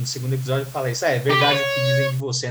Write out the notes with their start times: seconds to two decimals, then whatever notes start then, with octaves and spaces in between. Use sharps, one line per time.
1.30 G4
1.41 B4
1.52 C#5